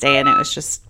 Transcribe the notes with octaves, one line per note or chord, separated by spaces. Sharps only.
E6
E5
E6